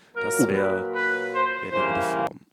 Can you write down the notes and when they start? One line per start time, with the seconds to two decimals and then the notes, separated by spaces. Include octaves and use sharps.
0.15 A#2 F#3 A#3 A#4
0.55 B4
0.94 B4
1.33 C5
1.72 C#3 E3 G3 A#3 C5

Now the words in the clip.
Das wäre wär eine gute Form.